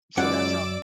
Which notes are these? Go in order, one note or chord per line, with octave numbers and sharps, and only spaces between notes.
C#2 F#2 C#4 D5 F#5 D6 E6